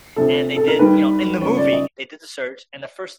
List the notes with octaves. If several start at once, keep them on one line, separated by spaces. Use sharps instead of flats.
D2 C3 F3 A4
A4
A#4
D#2 D#3 G3 B4
F#2 C#3 F3 C#5
D5
D#5